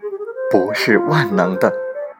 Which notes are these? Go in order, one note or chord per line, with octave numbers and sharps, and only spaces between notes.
G#4
G4
G#4
A#4
C5
D#5
G4
F4
G#4
A#4
C5
D5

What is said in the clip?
不是万能的，